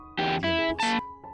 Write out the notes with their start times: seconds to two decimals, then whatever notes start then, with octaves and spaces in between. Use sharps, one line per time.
0.19 E2 G4
0.44 E4
0.80 A#3 A5